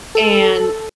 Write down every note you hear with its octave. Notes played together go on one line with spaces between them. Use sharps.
A4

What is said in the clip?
and